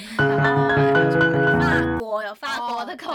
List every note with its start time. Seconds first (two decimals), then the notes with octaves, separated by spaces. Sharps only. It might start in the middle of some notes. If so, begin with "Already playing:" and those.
0.19 C#3 F#6
0.38 C#3
0.44 A6
0.57 C#3
0.69 G#6
0.77 C#3
0.95 E3 F#6
1.15 E3
1.21 F#6
1.34 C#3
1.47 F#6
1.53 E2
1.72 E3 G#6